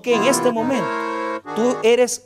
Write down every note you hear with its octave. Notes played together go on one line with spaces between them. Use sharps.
C3 E3 A#3 B3 E4 F4
G#2 D3 B3 D#4
A3 E4 A#4 C5 C#5
D#3 D4 F#4 G#4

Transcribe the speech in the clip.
que en este momento tú eres